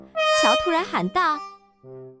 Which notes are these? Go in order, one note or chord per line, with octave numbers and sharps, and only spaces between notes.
D#5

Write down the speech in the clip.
乔突然喊道